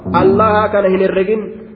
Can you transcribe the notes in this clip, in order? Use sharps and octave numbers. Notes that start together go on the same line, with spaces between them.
F#2
E2
D#3
A#2
F#2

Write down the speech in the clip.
الله كان كنه الرجل.